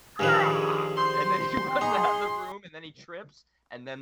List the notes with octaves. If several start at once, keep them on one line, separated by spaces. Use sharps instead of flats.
G2 D#3 F3 G#4
C5 C6
D#4 G#4